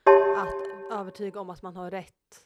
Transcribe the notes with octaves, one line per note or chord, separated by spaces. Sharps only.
G4 C#5 E5 A5 C6